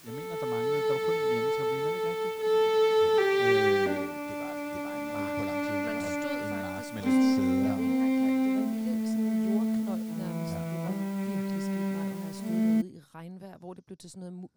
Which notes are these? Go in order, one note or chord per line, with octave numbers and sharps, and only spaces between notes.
A4
A4
G4
D4
C4
C4
C4
A3
E3
G3
A3